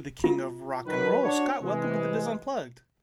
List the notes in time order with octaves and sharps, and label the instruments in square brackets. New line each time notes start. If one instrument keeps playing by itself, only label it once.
[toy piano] F4
[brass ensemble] D#3 F#3 B4
D4 F#4 C#5
C3 E3 G#3